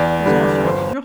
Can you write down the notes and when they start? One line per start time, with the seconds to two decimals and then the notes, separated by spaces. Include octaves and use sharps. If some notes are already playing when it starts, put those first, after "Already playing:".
Already playing: E2 D5
0.26 D3 G3 B4
0.64 G1 C5